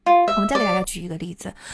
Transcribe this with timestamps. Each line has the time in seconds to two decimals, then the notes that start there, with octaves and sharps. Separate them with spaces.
0.06 F4
0.28 E5
0.55 D5